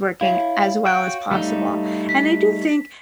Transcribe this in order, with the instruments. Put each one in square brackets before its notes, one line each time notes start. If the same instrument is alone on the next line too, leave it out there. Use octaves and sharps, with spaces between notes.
[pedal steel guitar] E4 [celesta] C#5 F5
[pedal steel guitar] F#4 G5
G3 A3 D#4
[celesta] B6